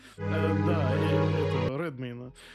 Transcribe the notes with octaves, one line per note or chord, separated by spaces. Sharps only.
G2 D#3 G#4 B4
A#4 C#5
G#4 B4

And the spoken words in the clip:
Э, да, это Редмейна.